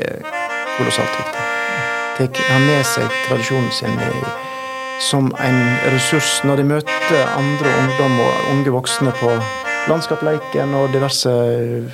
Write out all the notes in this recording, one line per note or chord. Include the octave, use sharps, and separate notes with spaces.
D#4
D4 F4
A#3 D4
C4 D#4
D#4
A#3 D4
C4
A#3
A#3
C4
C4
C4
A#3 D4
C4
A#3
C4
A#3 D4
C4 D#4
C4 D#4
C4
A#3
C4
A#3 D4
C4
A#3
C4
A#3
C4
A#3
C4
A#3 D4
A#3
C4